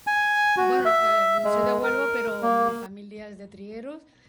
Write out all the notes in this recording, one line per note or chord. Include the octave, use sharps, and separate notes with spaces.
G#5
F#4
E5
G#3
A#4
A#3